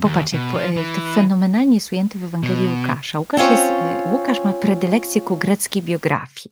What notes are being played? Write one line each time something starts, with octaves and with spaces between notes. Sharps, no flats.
D#2
B2
F3
E3
B2
C4 C#4 F4 C5 C#5